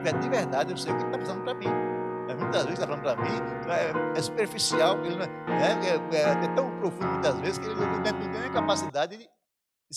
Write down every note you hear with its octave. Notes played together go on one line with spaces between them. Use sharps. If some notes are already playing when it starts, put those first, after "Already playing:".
Already playing: C#2 C#3 F#3
C#2 C#3 F#3 B3
B2 F#3 A#3 D#4 G#4
B2 F#3 A#3 D#4 G#4
C#2 B2 A#3 F4
C#2 B2 A#3 F4
D#3 A#3 F4 B4
D#3 A#3 F4 B4
F3 A#3 D#4 G#4
F3 A#3 D#4 G#4
F2 C#3 F#3
F2 C#3 F#3
F#2 D#3 G#3 D#4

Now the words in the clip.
De verdade, eu sei o que ele está passando para mim. Mas muitas vezes está falando para mim, é, é superficial, ele não, né, é, é, é, tão profundo muitas vezes que ele não, não tem nem a capacidade de, de